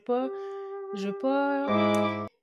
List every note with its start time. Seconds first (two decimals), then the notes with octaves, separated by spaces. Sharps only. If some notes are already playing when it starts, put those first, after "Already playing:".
0.21 G4
1.68 G#2 G#3 E4 D6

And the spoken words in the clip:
pas, je veux pas,